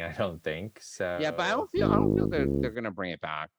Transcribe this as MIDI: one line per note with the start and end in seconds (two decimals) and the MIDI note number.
1.77 2.28 32
2.34 2.63 37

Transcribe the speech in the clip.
I don't think so. Yeah, but I don't feel I don't feel they're they're gonna bring it back.